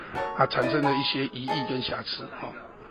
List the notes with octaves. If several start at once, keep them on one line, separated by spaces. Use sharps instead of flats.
F#4 A4 A#4 C#5
E4 D5 D#5
C#5 G#5 B5
G#4 A4 D#5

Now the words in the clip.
啊，产生了一些疑义跟瑕疵哈。